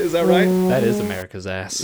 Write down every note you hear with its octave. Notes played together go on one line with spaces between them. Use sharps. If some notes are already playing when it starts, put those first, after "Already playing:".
F#3
G#3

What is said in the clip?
Is that right? that is America's ass.